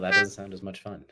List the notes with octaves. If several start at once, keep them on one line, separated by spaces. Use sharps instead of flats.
G4